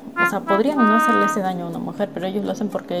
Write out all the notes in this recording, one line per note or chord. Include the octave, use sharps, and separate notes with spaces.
F4
E4
D#4